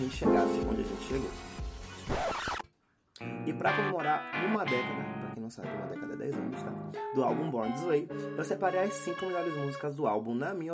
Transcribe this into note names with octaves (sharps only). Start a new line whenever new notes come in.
G#3 A3 C4 F4
B1 A#2
D3 D4 F#4 G#4 C5 D5
B3 E4
E3 G#3 A3 B3 D4 F4
C#2 A2 F#3 G#3 G4 C6
C#3 F3 A#3 G4 E5
D4
F#3 C4 D#4
D#2 G#2 F4 G4
G#4 F5 A5
E3 A#3 D#4 F#4 G#4
C4 F#5 C6
D3 G#3 C#5
C#5 C#6
G#6 F#7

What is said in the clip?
a gente chegasse onde a gente chegou. E para comemorar uma década, para quem não sabe, uma década é 10 anos, tá? Do álbum Born This Way, eu separei as 5 melhores músicas do álbum, na minha